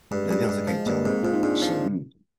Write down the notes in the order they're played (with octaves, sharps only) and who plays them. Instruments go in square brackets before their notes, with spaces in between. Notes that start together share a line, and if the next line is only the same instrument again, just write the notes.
[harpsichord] G2 [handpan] G#3
[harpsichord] G2 [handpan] G#3
[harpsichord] G2 [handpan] G#3
[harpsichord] F3 [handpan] G#3
[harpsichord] G2 [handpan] A#3
[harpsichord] G#2 [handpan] C4
[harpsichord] G#2 [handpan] F4
[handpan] D#4
[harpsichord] G#2 [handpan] D4
[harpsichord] F3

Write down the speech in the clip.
能量是可以交流的。是，嗯，